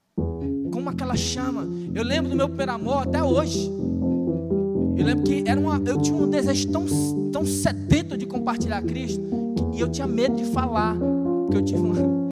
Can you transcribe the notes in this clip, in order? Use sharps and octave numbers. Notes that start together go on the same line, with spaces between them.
E2
C#3
F3
F1
E2
C#3
F3
F1
F2
E3
G3
F1
F2
E3
G3
F1
F2
E3
G3
F1
D3
G3
G2
G2
D3
G3
G2
G2
D3
G3
G2
G2
E3
G3
A#3
E2
E3
G3
A#3
E2
E3
G3
A#3
E2
F3
C#4
F4
G2
F3
C#4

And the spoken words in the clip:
Como aquela chama. Eu lembro do meu primeiro amor até hoje. Eu lembro que era uma, eu tinha um desejo tão, tão sedento de compartilhar Cristo, que, e eu tinha medo de falar porque eu tive uma,